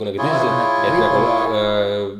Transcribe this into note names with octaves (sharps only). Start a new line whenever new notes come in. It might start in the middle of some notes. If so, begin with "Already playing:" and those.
E4 F4 G#4 C#5